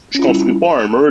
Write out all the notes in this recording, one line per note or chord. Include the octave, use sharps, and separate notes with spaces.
G3 C#4 E4 F4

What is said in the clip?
ne construis pas un mur